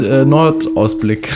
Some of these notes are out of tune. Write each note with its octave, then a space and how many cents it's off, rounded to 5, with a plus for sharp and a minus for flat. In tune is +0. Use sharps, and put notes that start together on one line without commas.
E4 -40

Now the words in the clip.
äh, Nordausblick.